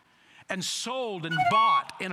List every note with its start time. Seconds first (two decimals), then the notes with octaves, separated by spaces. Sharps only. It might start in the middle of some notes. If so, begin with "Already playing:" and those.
1.31 F#6
1.38 F#5
1.45 F5
1.52 C#6